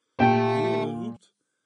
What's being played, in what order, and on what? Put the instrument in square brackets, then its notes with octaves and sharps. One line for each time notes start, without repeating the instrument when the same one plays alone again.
[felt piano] A#2 [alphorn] G4 [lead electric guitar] E5 A5 [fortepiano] G5